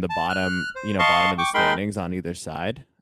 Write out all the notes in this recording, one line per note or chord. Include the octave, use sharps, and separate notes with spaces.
A5
F6 F#6
C5
D#5 F5 A5 C6 C#6
G5 C#6 D6
G#3 D#4 A#4 G5 B5 C6